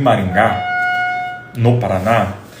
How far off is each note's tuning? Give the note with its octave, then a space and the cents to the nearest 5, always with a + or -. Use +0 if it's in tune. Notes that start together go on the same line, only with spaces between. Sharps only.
F#5 -35